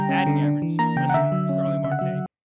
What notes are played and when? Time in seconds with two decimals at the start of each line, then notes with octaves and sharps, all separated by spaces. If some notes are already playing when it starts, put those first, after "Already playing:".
Already playing: D3 G3 G5 A#5
0.09 C#4
0.26 D3
0.44 D4
0.62 E3
0.79 A#3 A#5
0.96 C#3 G5
1.09 F#5
1.14 D3 E5
1.32 F#3
1.49 C#4
1.67 D3
1.84 C#3 E5
1.92 F#5
1.99 F#3 E5